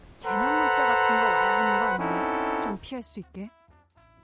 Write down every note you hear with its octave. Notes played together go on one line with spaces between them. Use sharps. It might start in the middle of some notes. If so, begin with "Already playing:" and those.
A4 B4 C5 F#5 A#5 B5
C4 C#4 D#4 E4 A4 F#5